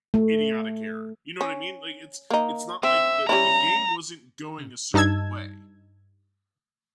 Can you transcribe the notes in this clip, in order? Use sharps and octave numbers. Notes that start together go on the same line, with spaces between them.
A3
C#4
A#3 D#4
C4 E5
G3 C#4 E4 A#5
G2 D#4 A5 E6 G#6